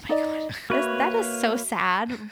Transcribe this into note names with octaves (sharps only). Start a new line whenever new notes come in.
D#4 D5 D#5
A#3 F#4 B4 C#5 E5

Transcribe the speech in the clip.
my god. This that is so sad.